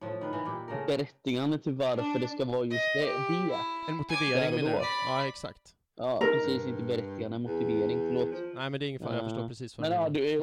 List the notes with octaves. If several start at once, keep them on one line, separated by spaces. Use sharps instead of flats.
A2 F3
D#3 B4
E3 B3 D#4
A#2 G4
C#3 A3 A#4
D4
D#5
G4
E4
G#5 D6
D#7
D5 B5
D#4 A#4
G2
E2
F3